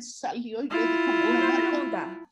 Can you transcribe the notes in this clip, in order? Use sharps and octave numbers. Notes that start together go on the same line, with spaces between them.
E4 F4